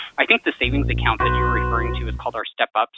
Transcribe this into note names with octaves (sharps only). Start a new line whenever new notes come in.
A#1
B1 F#4 B4 C5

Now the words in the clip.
I think the savings account that you were referring to is called our Step Up